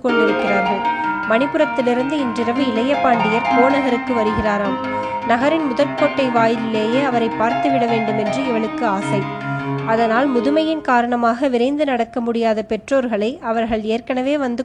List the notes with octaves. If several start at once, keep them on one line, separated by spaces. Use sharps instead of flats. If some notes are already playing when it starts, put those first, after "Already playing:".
D#4 G4 A#4
A#3 G#4 C5
G5
A#3 F5 G#5
A#3 G5 A#5
D#4
G3
G3
D#3
A#3
D#3
D#3
G#2
G#2
C4
G#2
G#2 F5 G#5
F3
G5 A#5
G#2
F5 G#5
C4
C4 D#5 G5
C4
G#2
F3
G#2
C4
G#2
G#2
C3
D#3
G3
C3
C3 D#5 G5
D#3
C3
C3
D#3
C3
D#3
C3
C3 F5 G#5
C3
C3 F5 G#5
C3
F2 D#5 G5
D#4
D#4
D#4
C#3
G#3
C#3
C#3
F2
G#3
D#4
G#3